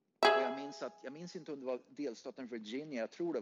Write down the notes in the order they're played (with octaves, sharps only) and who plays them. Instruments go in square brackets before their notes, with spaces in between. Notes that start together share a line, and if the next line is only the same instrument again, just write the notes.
[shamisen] G#4 E5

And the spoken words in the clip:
Och jag minns att, jag minns inte om det var delstaten Virginia, jag tror det